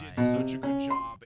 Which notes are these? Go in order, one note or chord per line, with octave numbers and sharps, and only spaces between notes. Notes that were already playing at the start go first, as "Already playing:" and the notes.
B2
C3
C#4
C6